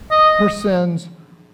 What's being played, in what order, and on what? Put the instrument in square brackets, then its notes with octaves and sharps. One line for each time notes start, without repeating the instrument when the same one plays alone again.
[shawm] D#5